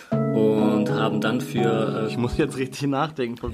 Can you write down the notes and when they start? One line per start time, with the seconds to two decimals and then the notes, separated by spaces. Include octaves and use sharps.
0.12 C#3 A3 A#3 E5
0.58 B3 D#4
0.89 D3 G#4
1.56 C#3 G#3 F#4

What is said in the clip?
und haben dann für. Äh, ich muss jetzt richtig nachdenken.